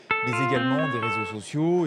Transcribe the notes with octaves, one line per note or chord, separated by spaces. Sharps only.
A4
F4
C4
C#5
A4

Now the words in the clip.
mais également des réseaux sociaux.